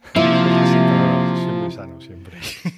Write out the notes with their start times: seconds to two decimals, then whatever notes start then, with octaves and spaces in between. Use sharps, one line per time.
0.16 C3 F3 A#3 E4